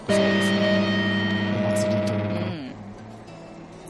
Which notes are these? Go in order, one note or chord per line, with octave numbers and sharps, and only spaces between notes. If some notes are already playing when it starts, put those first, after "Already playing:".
G#2 G3 E4 D#5